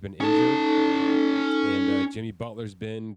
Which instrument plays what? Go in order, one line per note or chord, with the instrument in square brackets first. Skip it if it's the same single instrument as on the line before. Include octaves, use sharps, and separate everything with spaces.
[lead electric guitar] C#4 A5 [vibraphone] D#4 A4